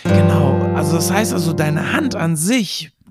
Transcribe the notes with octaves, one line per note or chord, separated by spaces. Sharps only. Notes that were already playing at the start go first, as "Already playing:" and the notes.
G2 F3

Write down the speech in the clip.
Genau, also das heißt also, deine Hand an sich